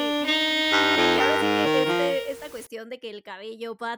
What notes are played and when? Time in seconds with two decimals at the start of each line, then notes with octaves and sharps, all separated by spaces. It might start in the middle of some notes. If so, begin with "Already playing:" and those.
Already playing: D4
0.26 D#4
0.72 G2
0.96 F2
1.19 G2 A#4
1.42 G#2
1.66 D#3
1.85 D#3
1.88 F3